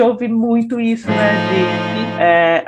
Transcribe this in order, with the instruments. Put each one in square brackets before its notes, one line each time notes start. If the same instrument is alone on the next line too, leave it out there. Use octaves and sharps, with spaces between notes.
[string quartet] A2 F3 D#4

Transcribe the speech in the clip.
ouve muito isso, né, de é,